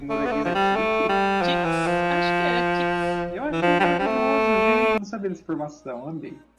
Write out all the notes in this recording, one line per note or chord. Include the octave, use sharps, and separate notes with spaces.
A3
B3
A3
F3
G3
A3
G3
F3
E3
F3
E3
F3
G3
F3
G3
A3